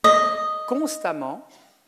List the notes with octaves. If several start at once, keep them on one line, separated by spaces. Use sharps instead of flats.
D#5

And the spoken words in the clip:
constamment